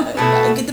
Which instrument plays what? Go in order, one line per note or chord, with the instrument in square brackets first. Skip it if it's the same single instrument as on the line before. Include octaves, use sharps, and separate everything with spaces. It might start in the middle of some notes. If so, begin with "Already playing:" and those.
[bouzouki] B2 A3 E4